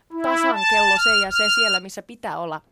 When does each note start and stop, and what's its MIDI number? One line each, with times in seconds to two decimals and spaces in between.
0.13 0.50 64
0.53 0.97 81
0.97 1.23 89
1.31 1.76 89